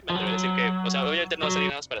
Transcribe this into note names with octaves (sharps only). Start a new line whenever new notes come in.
F3
F#3
F#3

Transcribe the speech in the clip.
Me atrevo a decir que, o sea, obviamente no va a salir nada más para